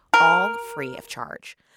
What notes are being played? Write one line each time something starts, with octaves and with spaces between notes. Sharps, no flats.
A#4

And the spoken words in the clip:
all free of charge.